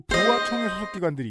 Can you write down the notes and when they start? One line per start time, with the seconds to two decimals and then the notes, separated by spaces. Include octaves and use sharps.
0.11 C5 D#5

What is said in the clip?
부와 청의 소속 기관들이